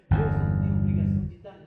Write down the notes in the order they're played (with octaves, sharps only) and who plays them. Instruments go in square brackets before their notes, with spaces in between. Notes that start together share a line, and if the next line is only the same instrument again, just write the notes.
[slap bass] G1 E2 G2